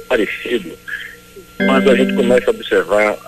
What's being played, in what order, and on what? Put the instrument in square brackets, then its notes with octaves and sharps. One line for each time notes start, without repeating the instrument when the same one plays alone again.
[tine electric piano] G3 B3 G6 G#6 C7